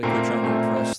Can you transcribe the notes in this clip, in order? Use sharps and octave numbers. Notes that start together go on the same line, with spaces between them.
A#2 A3 A#3 C4 A#4
A#2 A3 C4
C5